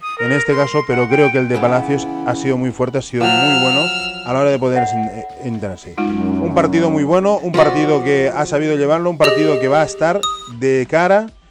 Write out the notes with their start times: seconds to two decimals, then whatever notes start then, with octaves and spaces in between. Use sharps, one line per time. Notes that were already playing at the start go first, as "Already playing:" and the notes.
0.01 D#6
0.18 A#4
0.51 C6
0.91 F#5
1.09 G5
1.54 C#3 E3 B3
3.21 F3 F#3 E6 F6
4.74 A4 C#5 E5 F#5
5.98 F#2 G#3 D#4 F4
7.54 F3 F4 F#4 D5
9.24 G4 G#4 D#5
10.23 D#6